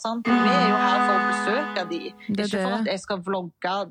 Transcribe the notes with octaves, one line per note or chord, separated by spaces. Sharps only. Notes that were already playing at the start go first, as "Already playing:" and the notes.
G#3 B3